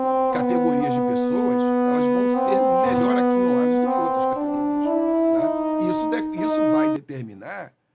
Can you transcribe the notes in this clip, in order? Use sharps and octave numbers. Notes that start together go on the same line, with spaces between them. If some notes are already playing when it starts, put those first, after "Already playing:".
Already playing: C4
B3
B3
C4
B3
C4
D4
E4
D#4
D#4